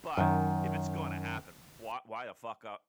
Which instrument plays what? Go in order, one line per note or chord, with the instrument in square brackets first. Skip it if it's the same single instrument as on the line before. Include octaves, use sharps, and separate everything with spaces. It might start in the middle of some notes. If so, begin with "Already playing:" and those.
[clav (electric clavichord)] F#2 D#3